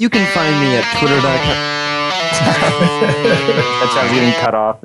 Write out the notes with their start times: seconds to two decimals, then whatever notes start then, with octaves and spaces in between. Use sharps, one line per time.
0.14 G3
0.83 A#3
0.95 A#3
1.06 A#3
1.13 F#3
1.18 G3
1.28 E3
1.40 D3
2.10 F#3
2.20 E3
2.55 D3
3.23 C#3
3.57 B2
3.92 A#2
4.01 G2
4.09 A#2
4.13 D3
4.17 E3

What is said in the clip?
You can find me at twitter.com. That Travis getting cut off.